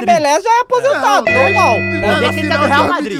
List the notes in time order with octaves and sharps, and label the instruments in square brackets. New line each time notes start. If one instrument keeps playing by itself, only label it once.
[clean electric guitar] G2 F4 E5 [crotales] B6 D#7